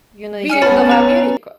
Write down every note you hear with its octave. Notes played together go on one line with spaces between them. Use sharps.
G#5 F6 C#7
B3 C#4 A5 B5 A6
B4 A#5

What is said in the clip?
Y uno dice of a Beauty.